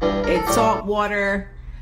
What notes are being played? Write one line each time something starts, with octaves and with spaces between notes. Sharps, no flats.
G2 E3 G3
A#4
A4
A2 G3 G4
A4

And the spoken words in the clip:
in salt water.